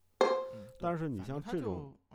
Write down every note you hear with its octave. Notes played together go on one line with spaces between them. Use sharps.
C5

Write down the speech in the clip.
嗯，但是你像这种